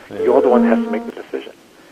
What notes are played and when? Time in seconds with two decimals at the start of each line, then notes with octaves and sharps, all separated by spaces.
0.18 A4
0.28 B4
0.39 A4
0.49 A#3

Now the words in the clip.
Yeah. You're the one who has to make the decision.